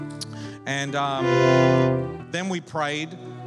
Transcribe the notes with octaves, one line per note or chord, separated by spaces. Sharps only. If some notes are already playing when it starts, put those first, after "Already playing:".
C3 F4 B4